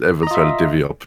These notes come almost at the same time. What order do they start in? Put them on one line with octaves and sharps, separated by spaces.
A#5 D#5 F4 E5